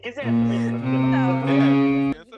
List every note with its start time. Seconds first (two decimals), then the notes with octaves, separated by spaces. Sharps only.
0.21 A#2
0.83 C3
1.45 C#3